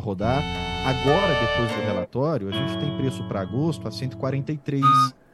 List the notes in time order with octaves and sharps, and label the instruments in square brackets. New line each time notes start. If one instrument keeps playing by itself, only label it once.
[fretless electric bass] D#1 F2 [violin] A4 F#5
[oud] F#2
[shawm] D5 [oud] D#5
[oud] A#3 D4 C5
[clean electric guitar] F#2 A2 E4
[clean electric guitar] C3 [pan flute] D#6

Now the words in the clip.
rodar. Agora, depois do relatório, a gente tem preço para agosto a 143,